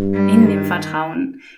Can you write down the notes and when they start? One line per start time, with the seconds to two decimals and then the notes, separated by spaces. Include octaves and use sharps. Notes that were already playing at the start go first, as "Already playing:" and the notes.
Already playing: G2
0.14 G3
0.46 D#3